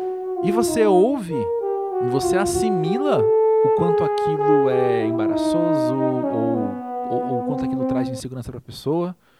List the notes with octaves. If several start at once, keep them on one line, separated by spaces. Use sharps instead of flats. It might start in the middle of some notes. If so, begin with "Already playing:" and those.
Already playing: F#4
F4
D#4
A#4
G4
F#4
F4
F#4
G4
A4
G#4
G#4
G4
E4
D#4
C#4
B3
C4
C4